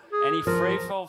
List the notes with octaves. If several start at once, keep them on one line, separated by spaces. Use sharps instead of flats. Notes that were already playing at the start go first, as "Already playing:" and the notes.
G#4
F3 A#4